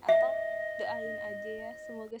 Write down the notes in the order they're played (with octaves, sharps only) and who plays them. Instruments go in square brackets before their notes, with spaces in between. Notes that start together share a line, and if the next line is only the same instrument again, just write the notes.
[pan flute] D#5 [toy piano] E5